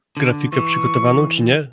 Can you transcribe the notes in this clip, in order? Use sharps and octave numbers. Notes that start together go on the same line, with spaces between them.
D3
E3 C#6